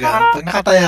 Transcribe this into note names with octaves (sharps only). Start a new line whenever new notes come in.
D#4
A3
A#4